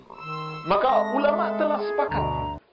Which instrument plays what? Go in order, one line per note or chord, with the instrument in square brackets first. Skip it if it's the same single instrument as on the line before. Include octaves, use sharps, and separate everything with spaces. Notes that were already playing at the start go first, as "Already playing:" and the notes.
[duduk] D#3 [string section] C6 E6
[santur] C#6
[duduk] G#3 [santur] A3 C4 [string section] A#6
[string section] A4 [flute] E5
[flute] G#4
[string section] D2 G2 D3 [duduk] B2 [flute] A#5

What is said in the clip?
Maka ulama telah sepakat.